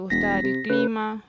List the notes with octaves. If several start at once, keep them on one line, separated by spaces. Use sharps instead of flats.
E1 A#6 B6
C3
C#3 B4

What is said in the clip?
gusta el clima,